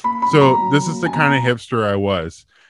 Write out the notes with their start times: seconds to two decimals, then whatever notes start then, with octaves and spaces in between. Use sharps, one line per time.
0.04 A#3 B5
0.22 B5
0.31 F#3
0.41 A#5
0.58 F#3
0.86 A#3
1.06 G#5
1.14 B2 A#5